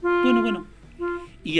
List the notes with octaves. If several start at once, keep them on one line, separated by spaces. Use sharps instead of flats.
F4
F4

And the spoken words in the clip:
Bueno, bueno. Y